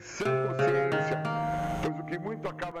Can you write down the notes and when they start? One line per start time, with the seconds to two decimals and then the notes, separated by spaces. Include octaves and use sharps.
0.25 C3
0.59 C#3
0.92 D#3
1.25 A#3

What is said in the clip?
sã consciência. Pois o que muito acaba